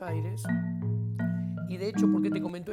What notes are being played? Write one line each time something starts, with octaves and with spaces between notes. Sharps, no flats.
A2
F3 A#3
A2
F3 A#3
E3
G3 A#3 D#4
E3